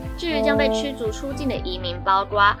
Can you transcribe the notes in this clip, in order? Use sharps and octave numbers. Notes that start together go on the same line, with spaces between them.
A3